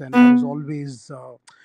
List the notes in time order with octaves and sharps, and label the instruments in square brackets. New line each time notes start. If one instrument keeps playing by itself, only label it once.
[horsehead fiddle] B3